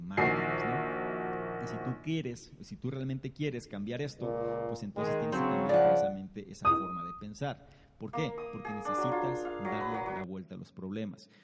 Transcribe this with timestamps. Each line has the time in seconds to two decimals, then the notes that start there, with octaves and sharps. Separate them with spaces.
0.17 A#1 D#3 F#4 G#5 C7
4.20 C#2 A#2
4.96 D#3 G#3
5.32 C#3 F#3 C4
5.69 F3 D5 F#5
6.65 D#6
8.13 A#3
8.38 D#6
8.65 G#4
8.85 D4
8.97 F#3
9.11 F4
9.45 F5
9.65 F#3
9.80 B4
9.94 F#3
10.06 F#3